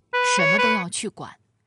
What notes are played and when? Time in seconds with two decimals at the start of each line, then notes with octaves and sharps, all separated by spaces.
0.13 B4
0.39 C#5
0.58 B4